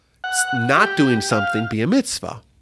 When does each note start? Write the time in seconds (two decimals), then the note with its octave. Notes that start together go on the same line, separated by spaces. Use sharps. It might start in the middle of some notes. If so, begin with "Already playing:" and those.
0.24 F#5
0.76 G4
1.31 F5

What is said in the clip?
not doing something be a mitzvah?